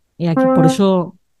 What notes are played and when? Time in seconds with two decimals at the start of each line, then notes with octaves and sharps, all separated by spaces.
0.36 C4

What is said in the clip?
y aquí, por eso